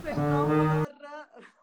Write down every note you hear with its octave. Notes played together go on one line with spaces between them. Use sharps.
D3
D#3